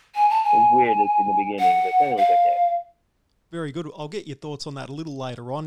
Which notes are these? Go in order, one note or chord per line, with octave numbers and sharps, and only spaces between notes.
G#5
A5
G#5
F#5
F5